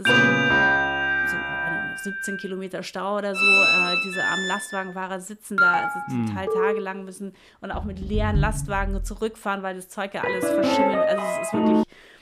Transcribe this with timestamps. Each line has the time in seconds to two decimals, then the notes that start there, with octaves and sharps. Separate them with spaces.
0.05 A#2 C#3 B3 G6 D7 F7
0.50 C#2
3.36 E6
4.15 A6
5.58 F6
5.74 G#5
6.47 A4
7.74 E2
8.02 C#2
8.13 F#1
8.35 D3
8.49 C#3
8.73 E1
10.24 B4
10.43 D4 E4
10.64 C4 C#4 A4
10.93 D#5 D#6
11.18 E5 G#5 B5 C6 D#6
11.54 A3 D#4 F4 F#4